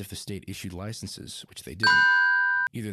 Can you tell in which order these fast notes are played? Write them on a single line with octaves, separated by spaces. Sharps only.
G6 B5 F#6